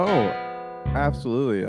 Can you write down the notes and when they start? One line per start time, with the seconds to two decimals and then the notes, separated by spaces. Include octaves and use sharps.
0.06 F3 G#3 B3
0.85 C#2 A#2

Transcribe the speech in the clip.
planet. absolutely.